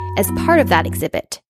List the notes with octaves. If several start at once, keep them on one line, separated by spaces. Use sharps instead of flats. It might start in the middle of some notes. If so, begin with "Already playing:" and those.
Already playing: F#2
F#3 B3 E4
F#2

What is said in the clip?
as part of that exhibit.